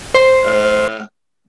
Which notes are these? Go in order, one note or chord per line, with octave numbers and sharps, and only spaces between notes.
C5